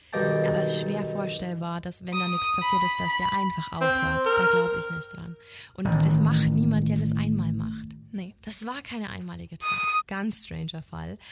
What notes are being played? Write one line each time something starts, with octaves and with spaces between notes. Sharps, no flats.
B1 G2 D#3 D#5 G5 A5
D#6
B5
B5
C4
A#4
A1 D#3
D#6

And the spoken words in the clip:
aber es ist schwer vorstellbar, dass wenn da nichts passiert ist, dass der einfach aufhört. Da glaube ich nicht dran. Und das macht niemand, der das einmal macht. Nee. Das war keine einmalige Tat. Ganz stranger Fall.